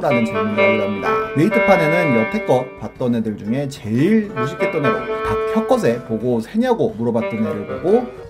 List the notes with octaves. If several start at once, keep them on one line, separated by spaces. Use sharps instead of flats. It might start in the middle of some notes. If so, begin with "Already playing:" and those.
G3
A3
G3
A3
G3
A3
G3
A3
A3
G3
D#3
C3
B2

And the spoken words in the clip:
라는 질문을 하기도 합니다. 웨이트판에는 여태껏 봤던 애들 중에 제일 무식했던 애로 박혁것에 보고 세냐고 물어봤던 애를 보고